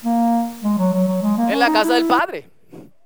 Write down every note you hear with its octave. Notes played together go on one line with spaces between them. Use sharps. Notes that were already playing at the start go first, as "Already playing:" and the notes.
A#3
G#3
F#3
F#3
F#3
G#3
A#3
C#4
D#4
E4